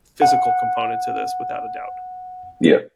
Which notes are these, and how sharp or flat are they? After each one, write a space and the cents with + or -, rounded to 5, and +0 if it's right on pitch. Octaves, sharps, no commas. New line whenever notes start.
F#5 -15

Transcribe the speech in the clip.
physical component to this, without a doubt. Yeah.